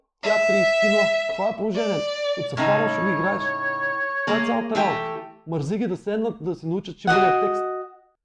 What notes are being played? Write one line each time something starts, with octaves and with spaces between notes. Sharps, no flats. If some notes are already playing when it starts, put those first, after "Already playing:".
E5
D5
A2 C#3 D#4 C#5
A#3 G#4
E3 A3 G4
F#4 D#5 F#5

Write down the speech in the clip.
театри, с кино. Това е положението. Като се фанал, ще го играеш. Това е цялата работа. Мързи ги да седнат да си научат чибания текст.